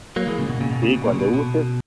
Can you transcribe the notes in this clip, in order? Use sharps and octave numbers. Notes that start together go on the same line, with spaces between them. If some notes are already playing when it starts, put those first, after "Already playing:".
F#3 A#3
E3 G#3
A#2 C#3
B2
A#2 C#3
B2
A#2 C#3
B2
A#2
C#3
B2
B2